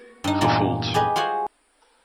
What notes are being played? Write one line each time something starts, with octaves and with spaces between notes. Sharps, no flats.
G2 D#4
E2 A#2 A#3 A#5
G4 G#4 B4 D#5
F4 F#4 G#4 C5 F#5